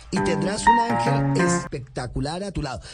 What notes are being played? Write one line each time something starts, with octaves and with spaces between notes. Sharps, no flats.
G2
A#5
A#2
C#3
F3